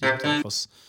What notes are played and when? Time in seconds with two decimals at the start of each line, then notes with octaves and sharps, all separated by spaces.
0.03 C3
0.24 D3